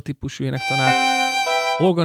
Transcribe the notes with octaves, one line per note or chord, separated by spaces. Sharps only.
G5
C4 F#5
B4 E5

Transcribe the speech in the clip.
típusú énektanár. Olga